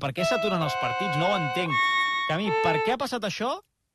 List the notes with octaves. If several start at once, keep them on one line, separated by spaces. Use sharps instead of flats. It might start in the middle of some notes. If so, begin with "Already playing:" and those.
E5
C5 F#5
C#6 A#6
A4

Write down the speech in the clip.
Per què s'aturen els partits? No ho entenc. Camí, per què ha passat això